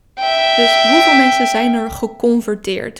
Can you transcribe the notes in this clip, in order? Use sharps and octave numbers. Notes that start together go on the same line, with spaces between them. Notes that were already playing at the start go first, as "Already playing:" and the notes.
E5 G5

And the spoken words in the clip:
Dus hoeveel mensen zijn er geconverteerd?